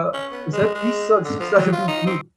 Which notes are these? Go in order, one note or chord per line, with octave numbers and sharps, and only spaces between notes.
C#4
B3
G#3
G#3
D3
F3
F#3
F4
D#4
C4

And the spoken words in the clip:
مثلا 20 سال 30 سال پیش بود.